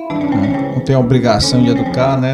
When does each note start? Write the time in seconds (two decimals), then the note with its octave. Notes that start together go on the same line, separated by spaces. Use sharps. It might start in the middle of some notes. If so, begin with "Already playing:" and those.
Already playing: E4 F4
0.10 G#1 G2 E3 D4
0.21 C#4
0.32 C4
0.43 C#4
0.54 C#2 C#3 E3 C4
0.98 C#2 C#3 E3
1.42 D#2 D3 F3 C#4
1.63 C#4
1.76 C4
1.86 D#2 D3 F3 C#4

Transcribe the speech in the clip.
É, não tem obrigação de educar, né?